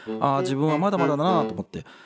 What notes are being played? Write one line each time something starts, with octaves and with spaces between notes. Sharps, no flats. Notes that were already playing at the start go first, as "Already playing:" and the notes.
A2
F#3
D3
C#3
A2